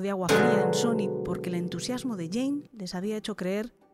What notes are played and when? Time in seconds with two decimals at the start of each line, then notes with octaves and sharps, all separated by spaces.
0.29 B2 D3 F3 F#3 G#3 F#4